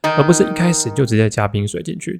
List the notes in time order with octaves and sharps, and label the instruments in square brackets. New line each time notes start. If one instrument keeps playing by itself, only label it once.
[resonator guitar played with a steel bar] D#3 D#4